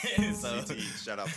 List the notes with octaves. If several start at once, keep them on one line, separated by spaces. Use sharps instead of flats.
G#3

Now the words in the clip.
bit. so, CTE. Shout out to.